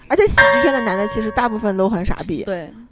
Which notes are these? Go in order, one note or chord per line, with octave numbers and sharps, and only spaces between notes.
C#5 A#5 G6 A6 A#6 C7